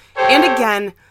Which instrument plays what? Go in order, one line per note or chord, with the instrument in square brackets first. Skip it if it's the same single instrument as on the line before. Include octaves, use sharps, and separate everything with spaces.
[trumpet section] G4 A4 C5 C#5 G5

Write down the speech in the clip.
And again,